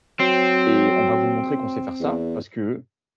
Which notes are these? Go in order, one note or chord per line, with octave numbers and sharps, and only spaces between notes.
F#3 C4
E2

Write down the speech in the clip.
et on va vous montrer qu'on sait faire ça, parce que